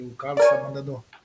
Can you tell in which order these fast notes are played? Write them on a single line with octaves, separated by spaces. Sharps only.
D5 A#4 G#5 C#5